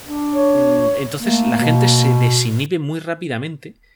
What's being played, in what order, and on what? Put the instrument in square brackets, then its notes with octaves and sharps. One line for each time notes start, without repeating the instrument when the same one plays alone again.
[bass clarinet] D4
[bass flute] C#5
[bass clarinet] A3 [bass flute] A#3
[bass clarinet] B2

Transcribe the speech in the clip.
Mm, Entonces la gente se desinhibe muy rápidamente